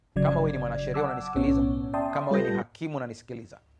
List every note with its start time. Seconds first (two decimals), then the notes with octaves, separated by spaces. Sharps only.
0.16 G1 C#3 F#3 D5 G#6
0.94 F#5 A5 D6 E6
1.35 B1 A2 B3 C#4 C#5
1.93 D5 E5 G5 A5 C6 D#6
2.31 G3 F4 A4 B4 G6 A#6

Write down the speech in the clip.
Kama wewe ni mwanasheria unanisikiliza kama wewe ni hakimu unanisikiliza